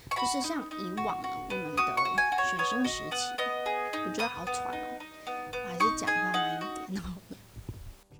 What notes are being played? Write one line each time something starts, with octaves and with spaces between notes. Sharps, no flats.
C#6
F#4 B5
D#4
D#4
F#4
F#4
B3
F#4 D#6
C#6
F#4
G#5
F#4
C#5
B3 C#5
F#4 D#5
B3 F#5
B3 D#5
G#4
D#4
B3 D#6
B3
D#4
D#4
B3
B3
D#4 C#6
G#4 G#5
D#4 F#5
F#4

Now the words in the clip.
就是像以往呢，我们的学生时期，我觉得好喘哦，我还是讲话慢一点好了。